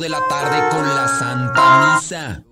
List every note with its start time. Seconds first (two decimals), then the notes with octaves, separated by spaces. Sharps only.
0.09 C5
0.41 F#4 A4 A#4
0.76 C#4
1.55 C4 E4 A#5 C6 F6